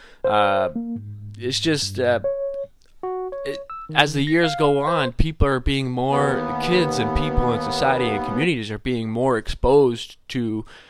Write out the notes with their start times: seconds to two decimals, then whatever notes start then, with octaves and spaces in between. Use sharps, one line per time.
0.24 C5
0.76 A#3
0.96 G#2
1.82 G2
2.24 C#5
3.03 F#4
3.32 C#5
3.70 E6
3.89 D#3
4.27 A#6
4.43 F5
4.87 C5
6.11 D#2 B3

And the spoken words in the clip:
Uh, it's just uh, it, as the years go on, people are being more kids and people in society and communities are being more exposed to